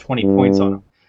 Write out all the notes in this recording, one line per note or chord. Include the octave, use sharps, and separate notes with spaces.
G2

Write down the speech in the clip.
20 points on them.